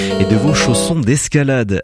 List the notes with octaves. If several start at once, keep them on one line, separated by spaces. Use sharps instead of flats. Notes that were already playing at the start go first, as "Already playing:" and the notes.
Already playing: G2
A3 A#4
G2
C#5
E3
C#5